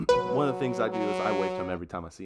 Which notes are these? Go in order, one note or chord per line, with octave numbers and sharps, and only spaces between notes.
F#3 B4
F#3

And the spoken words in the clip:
one of the things I do is I wave to him every time I see